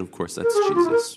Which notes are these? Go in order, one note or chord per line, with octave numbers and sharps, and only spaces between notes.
A#4
G#4
G4
F4
E4
A#4